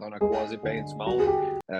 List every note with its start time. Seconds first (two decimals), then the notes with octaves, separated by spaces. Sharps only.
0.21 G#3 G#4
0.63 D3
1.06 F#3 F#4
1.20 G#4
1.27 G4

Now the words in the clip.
on a croisé bien du monde,